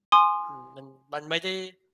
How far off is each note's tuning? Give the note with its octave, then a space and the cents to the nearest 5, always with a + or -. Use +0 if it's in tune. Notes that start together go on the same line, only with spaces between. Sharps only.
G#5 +0 C6 +0 D#6 -35